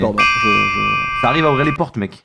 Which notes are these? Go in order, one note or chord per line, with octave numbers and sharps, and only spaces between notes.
D6 G6 C7 D7 D#7 F#7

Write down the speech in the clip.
pardon. Je, je, ça arrive à ouvrir les portes, mec.